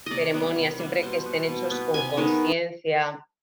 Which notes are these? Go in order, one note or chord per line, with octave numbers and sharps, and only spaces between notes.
C3 D5 D#5
G3 B3
C3
G3 B3
B2 C5
B3
B2
B3
C3 G#5
D#3 G#3 B3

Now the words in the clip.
ceremonias, siempre que estén hechos con conciencia,